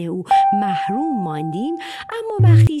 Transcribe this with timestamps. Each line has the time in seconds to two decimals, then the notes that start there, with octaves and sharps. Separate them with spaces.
0.31 G5
2.39 A2